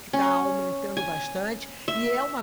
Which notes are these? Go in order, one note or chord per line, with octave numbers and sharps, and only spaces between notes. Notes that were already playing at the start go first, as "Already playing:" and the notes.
C#4
G#5
E5